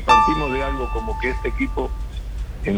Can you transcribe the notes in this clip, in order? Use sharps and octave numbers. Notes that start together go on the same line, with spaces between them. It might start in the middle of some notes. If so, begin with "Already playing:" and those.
A5 D6